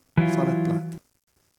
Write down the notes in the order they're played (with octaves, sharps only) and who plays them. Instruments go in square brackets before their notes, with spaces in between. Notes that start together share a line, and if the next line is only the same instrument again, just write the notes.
[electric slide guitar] E3 F#3 E4 F4